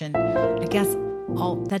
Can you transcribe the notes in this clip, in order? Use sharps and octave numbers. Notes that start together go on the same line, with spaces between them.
A#1 A2 F3 E5
C5
A#4
G4
C2 A#2 F3